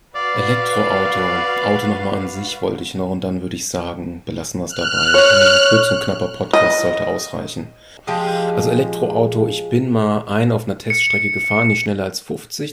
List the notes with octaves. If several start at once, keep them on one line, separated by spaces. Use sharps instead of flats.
F#4 B4 D5 F5
F6 F#6
C#5
D#5
F3 G#3 G4 G#4
C#7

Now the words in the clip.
Elektroauto, Auto nochmal an sich wollte ich noch und dann würde ich sagen, belassen wir es dabei. Ein kurz und knapper Podcast sollte ausreichen. Also Elektroauto, ich bin mal ein auf einer Teststrecke gefahren, nicht schneller als 50.